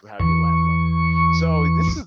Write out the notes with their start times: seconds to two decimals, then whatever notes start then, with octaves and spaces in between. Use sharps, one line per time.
0.20 E2 C#6